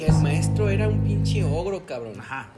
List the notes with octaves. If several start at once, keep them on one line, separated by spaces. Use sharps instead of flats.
G#1 D#3 E3